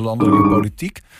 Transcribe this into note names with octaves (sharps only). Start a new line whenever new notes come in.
G2 D#3 G#3 C#4 D6
C#6
D6